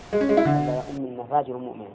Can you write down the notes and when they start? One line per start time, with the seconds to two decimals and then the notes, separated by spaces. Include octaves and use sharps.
0.13 G#3
0.21 C#4
0.29 G#3
0.37 E4
0.45 D3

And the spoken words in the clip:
أن لا يؤمن فاجر مؤمنا.